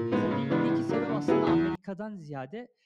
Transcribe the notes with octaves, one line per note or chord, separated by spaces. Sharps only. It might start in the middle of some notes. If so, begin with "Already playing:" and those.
Already playing: A#2
F3 G#3 B3 D#4
C#3
E3 G#3 B3 D4
A2
F#3 A#3 D4
D3
F#3 B3 E4 G#4
E2